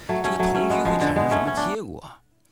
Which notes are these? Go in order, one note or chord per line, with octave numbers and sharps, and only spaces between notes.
F#3 A3
A3 C#4
F#3 A3
A3 C#4
G#3 B3
F3 G#3
D3
G#3 B3
A3 C#4
C#4
D4